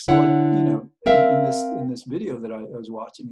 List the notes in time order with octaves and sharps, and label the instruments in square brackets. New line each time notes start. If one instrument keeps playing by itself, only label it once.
[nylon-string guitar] D3 E4 C#5 F#5
C4 A#4 E5 F5